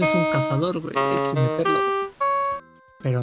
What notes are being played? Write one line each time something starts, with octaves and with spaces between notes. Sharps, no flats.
D#4
C#3
D#3
G4
C#5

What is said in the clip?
es un cazador, güey. Hay que meterlo. Pero